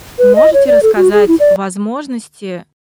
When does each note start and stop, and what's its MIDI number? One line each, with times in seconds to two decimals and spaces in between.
0.19 0.33 71
0.35 0.50 75
0.54 0.66 73
0.67 0.80 74
0.83 0.91 69
0.96 1.09 66
1.13 1.26 68
1.28 1.35 64
1.40 1.53 74